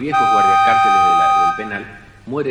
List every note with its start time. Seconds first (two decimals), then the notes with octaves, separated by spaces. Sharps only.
0.13 G5 D#6